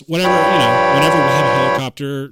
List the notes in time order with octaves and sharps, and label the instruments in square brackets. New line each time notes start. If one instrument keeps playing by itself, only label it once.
[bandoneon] G2 F3 G3 C#5 G5 B5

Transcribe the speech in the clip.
whatever you know, whenever we have a helicopter